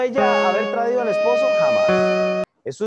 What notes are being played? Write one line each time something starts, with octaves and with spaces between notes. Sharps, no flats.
G#3 C#5
D#5
F#3